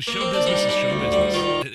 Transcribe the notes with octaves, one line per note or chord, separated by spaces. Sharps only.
A#3
C4
D4
G3 D#4
G3
D2
G3
D#3 F4